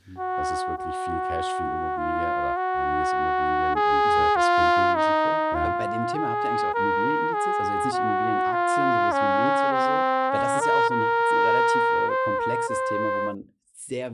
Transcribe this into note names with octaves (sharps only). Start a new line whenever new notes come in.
F#4
F#4
F4
F#4
G#4
F4
D#4
F4
G#4
A#4
G#4
F#4
F4
C#4
C4
C#4
A#4
A#4
C5
A#4
C5